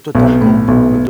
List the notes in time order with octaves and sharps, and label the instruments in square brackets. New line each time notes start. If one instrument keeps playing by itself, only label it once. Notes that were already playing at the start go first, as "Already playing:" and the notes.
[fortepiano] B1
A2
B1